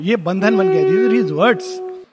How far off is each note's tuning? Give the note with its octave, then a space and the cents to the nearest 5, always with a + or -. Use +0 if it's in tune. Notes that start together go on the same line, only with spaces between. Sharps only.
F#4 +35
F#4 +0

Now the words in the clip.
ये बंधन बन गया दीज हिज वर्ड्स